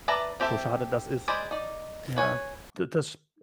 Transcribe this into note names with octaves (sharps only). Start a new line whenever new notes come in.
B4 D5 E5 A5 A#5
C4 G4 A4 E5
G#3 C5 D5 G#5 B5
D#4 D5
B4 C#5 G#5